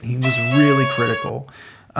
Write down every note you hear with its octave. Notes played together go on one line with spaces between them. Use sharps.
E5
C#5